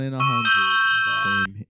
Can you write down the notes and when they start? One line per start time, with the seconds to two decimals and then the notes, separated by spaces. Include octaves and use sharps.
0.20 C#6 E6 D#7
0.45 D#6 E6 G6 D#7 G7